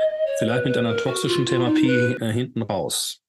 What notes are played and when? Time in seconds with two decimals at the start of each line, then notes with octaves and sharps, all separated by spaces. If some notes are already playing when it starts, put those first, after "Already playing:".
Already playing: D#5
0.26 C#5
0.47 B4
0.67 B4
0.86 A#4
1.07 F#4
1.27 F4
1.47 F4
1.66 D#4
1.87 B4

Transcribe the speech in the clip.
vielleicht mit einer toxischen Therapie äh, hinten raus.